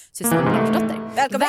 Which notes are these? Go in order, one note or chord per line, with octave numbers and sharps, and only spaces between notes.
A#3
E3
C3
G#2
A3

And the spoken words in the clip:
Susanne Larsdotter. Välkommen!